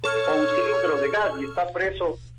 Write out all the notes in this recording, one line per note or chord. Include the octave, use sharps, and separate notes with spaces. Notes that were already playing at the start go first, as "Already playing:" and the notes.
A4 C#5 C#6 F6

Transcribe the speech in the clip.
o un cilindro de gas y está preso